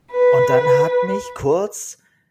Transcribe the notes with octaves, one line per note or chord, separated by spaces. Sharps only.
B4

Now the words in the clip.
und dann hat mich kurz